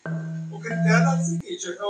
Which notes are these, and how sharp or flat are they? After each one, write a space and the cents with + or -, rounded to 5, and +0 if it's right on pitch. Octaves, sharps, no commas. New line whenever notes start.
E3 -35
E3 +30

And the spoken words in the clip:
O critério é o seguinte,